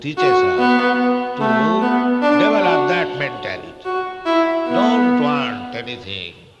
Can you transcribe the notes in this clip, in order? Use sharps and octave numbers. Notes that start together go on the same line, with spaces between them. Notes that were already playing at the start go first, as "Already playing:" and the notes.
F#4
B3
A3
B3
D4
F#4
F#4
E4
B3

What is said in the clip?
teaches us to develop that mentality. Don't want anything